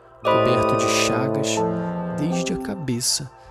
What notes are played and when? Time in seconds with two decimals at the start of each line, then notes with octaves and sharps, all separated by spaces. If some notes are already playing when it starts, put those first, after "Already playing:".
0.25 C#2 A2 G4 C5 D5 D#5 B5 D#6
1.57 E2 F3 A4
2.30 C4 G4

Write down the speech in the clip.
coberto de chagas desde a cabeça